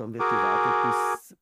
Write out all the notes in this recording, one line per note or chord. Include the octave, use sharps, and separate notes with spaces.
F#4 G#4 A#4 G#5 D6